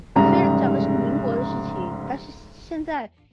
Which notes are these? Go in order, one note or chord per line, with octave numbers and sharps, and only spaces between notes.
F1 G#2 C#3 G3 A#5